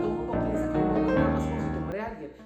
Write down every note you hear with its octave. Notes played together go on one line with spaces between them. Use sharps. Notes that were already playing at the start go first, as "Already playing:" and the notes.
Already playing: A#1 D#3 F4
A#1 D#4
D#4
D#3 F#3 F#4
D#4 D#5
C5
D#2 C#4 C#5
D#2